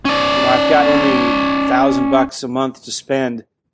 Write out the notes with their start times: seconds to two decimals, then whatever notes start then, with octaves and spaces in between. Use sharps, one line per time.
0.05 C#4 D5